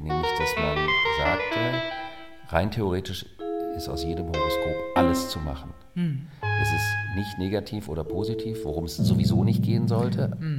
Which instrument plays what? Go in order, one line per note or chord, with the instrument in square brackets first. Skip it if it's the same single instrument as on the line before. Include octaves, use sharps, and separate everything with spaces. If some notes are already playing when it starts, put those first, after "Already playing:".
[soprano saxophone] F#4
A#4
B4
A3
G4
C6
A#4
D4
B4
E4
E4
G5
[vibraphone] E4 G#4 F5
[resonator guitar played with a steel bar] C5
[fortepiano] C4
[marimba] G#2 [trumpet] G#5
[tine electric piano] E4 A4
A2 C3 F3 G3 A3